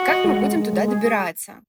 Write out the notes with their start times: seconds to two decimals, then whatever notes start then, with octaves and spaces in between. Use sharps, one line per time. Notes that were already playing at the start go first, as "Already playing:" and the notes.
Already playing: F#4
0.09 D#5
0.24 G#3
0.41 G#3
0.56 G#3
0.73 G#3
0.88 G#4
1.05 G#4